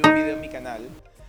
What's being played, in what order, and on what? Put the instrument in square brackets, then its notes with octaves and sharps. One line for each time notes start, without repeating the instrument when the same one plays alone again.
[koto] D#4